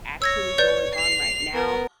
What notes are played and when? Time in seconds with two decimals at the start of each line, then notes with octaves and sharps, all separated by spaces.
0.22 C#5 E6 G#6 A#6
0.58 B4 D5 G6
0.95 C7 F7
1.53 B3 A#4